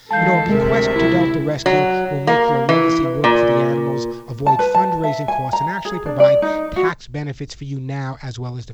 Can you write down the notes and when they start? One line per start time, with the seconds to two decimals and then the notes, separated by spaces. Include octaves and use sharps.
0.11 D#3 E3 G#3 A4 F5 A5 G6
0.49 D2 C3 G#3 A#4 E5
0.94 E4
1.66 F#3
2.27 A#3
2.69 E3
3.24 A#2
4.46 A5
4.59 B4
4.75 A5
5.04 E5
5.28 G#5
5.53 A#5
5.85 G#4
6.06 D4
6.20 D5
6.42 D#4
6.76 F#4